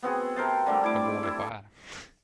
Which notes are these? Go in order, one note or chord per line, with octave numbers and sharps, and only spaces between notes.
B3 C4 F#4 G#4
C3 A#4 C5 A5
D3 G3 A3
E4 D6
E4 A4